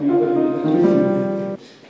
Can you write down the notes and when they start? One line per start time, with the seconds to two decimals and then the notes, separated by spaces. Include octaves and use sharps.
0.09 F4
0.23 F4
0.36 D#4
0.64 D#3
0.74 F3
0.84 G3